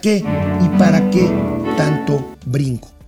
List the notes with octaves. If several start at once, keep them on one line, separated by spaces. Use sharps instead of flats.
F#2 D3 A3
D3 G3 B3
E2 B2 A3 D4
B2 A3 C#4 F#4 A4